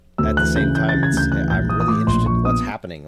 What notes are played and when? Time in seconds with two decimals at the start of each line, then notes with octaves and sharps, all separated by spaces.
0.18 D2 E6
0.37 E3 F#6
0.56 C#3 G6
0.75 E3 G6
0.89 A6
0.94 C#3
1.03 G#6
1.13 D2 G6
1.32 E3 F#6
1.50 A#1 G6
1.70 E3 D#6
1.80 D#6
1.88 A2 D6
2.07 A#1 C6
2.26 A#1 C#6
2.45 B3 D#6